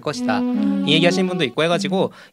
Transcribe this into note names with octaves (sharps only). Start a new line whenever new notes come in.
B3
C#4
F#4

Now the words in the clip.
것이다. 음. 이 얘기하시는 분도 있고 해가지고 음.